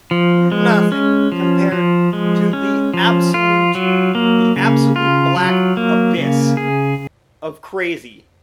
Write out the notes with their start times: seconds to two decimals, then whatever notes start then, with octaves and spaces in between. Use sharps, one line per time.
0.11 F3
0.52 G#3
0.92 C#4
1.32 F3
1.72 F3
2.13 G#3
2.53 C#4
2.94 F3
3.34 F4
3.75 F#3
4.15 A#3
4.56 C#3
4.96 F4
5.36 F#3
5.77 A#3
6.17 C#3
6.57 G#4